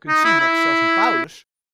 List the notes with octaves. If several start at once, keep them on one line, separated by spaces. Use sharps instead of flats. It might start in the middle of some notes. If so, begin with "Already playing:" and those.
D#4
E4
E4